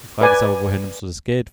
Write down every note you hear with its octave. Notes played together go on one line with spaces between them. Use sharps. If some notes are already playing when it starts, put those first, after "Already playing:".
B4 D5 G#5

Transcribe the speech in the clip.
Die Frage ist aber, woher nimmst du das Geld?